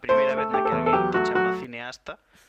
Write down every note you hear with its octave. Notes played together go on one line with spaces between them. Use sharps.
A3 C5
A3
A4
A3 G4
A4
E2
A4
F#3 G4
A3 F#4
F#3 F#4